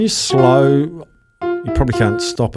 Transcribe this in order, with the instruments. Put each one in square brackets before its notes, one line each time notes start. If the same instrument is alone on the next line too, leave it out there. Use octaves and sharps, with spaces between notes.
[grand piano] F#4
F4
F4
E4
F4